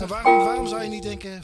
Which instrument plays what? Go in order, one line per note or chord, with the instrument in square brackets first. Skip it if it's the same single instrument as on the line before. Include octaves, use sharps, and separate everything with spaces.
[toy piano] F4 A#4 G5 C6